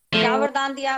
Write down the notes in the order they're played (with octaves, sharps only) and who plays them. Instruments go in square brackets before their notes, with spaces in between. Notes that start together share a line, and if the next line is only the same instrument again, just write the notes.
[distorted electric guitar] F3 [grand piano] A3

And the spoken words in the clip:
क्या वरदान दिया?